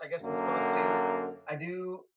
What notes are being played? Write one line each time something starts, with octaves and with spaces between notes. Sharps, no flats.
F#2 D3 A#3